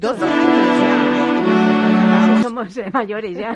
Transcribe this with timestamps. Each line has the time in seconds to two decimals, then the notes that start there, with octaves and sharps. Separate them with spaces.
0.19 D3 B3 D4 E4
1.41 F#3 A3 D4 F#4
2.02 D4